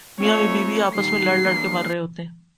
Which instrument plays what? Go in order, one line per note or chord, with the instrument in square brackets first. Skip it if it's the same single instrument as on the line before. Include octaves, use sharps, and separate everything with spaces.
[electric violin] A3 C#5 [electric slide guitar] C4 F4 F5
[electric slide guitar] A#2 D#3 G3 [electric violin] C7
[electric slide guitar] E3 A#3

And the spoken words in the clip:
میاں میں بیوی آپس میں لڑ لڑ کے مر رہے ہوتے ہیں